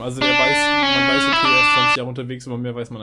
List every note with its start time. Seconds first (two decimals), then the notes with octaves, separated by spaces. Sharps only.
0.22 D4
0.83 C#4
1.32 E4
1.45 D4